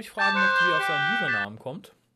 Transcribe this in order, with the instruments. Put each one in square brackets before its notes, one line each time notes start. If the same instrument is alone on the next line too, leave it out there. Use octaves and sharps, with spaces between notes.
[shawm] A5 [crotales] D6 G6
[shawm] C5 [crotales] F#6 C#7
[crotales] G7
[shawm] G4
[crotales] A6 B6 E7